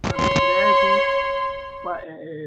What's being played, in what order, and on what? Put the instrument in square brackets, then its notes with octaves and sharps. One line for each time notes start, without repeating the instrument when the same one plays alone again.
[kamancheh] C#5 C6